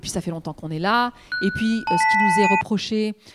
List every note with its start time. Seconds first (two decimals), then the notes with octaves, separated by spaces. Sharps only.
1.32 F#6
1.87 A5
2.00 B6
2.20 A5
2.44 D#7